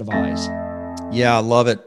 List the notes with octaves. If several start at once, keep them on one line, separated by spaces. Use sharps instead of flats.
F2 A3 E5 G#5 A6 A#6